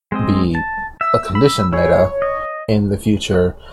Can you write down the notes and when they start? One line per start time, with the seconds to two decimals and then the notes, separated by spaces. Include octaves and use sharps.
0.12 G#3 C4 D#5
0.55 A5
1.01 E5 E6
1.35 B5
1.72 E4 G#4 C#5
2.22 D#5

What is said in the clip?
be a condition meta in the future,